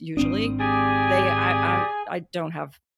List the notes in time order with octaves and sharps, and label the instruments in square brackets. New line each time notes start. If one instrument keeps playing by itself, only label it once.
[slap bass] G#1 C4 D4 [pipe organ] D#6
[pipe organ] G4 D5 D#6 [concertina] G#4 [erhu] G#5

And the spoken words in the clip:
usually they, I, I, I don't have